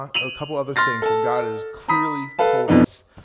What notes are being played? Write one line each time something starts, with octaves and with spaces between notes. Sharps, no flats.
D#7 F7 F#7
C6 F6 A6 A#6
A4 A5
A#5 B5 D#6 B6
A4 B4 F5 A5
F2 B2 E3 B3 D4 D#4